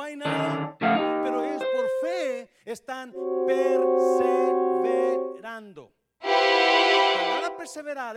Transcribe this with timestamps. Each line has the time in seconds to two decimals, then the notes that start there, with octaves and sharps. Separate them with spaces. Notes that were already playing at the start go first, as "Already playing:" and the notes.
0.25 D3 D#3 C#4 D4
0.81 C#3 F3 A3 A4 F5 F#5
0.95 D#4 G4
1.61 C5
3.13 C4 F#4 G4 C5 C#5
6.24 E4 F4 G4 B4 C5 F#5